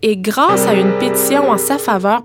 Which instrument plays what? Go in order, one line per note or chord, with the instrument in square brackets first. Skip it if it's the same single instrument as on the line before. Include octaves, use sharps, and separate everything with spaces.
[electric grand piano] C3 G3 [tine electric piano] G#4 A#4